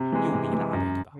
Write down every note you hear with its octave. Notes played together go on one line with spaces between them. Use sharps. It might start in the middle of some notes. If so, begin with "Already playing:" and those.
Already playing: C3
E3 G#3
C3
E3 G#3
F#2